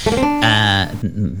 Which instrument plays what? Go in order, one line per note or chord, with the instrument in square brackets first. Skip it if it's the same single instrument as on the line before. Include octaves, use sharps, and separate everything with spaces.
[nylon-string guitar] A3
A#3
C4
D4